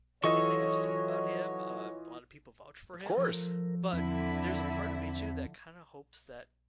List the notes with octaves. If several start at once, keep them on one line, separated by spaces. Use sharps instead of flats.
E3 F#3 F4 A4 C#5 D#5 C#6
F3 A3 A#4
E2 D3 C4 E4 E5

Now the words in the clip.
everything I've seen about him. Uh, a lot of people vouch for Of him. Of course. But there's a part of me too that kind of hopes that